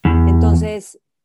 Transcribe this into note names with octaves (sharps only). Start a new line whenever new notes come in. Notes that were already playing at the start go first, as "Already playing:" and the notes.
E2